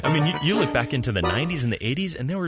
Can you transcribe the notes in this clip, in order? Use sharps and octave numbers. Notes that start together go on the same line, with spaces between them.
D#4 A#4 A5 A#5 C#6
D5 F#5
B5
D4 G#4 A#4 D#5
F4 F#4 A#4 D5 B5 D#6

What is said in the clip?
I mean, you, you look back into the 90s and the 80s, and there were